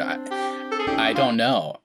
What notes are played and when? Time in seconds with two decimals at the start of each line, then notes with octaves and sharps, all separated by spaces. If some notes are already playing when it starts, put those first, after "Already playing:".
Already playing: C4 D4
0.31 G4
0.71 A4
0.79 G#4
0.87 C#4 D#4 G4
1.05 D4 E4
1.15 F4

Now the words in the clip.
I, I don't know.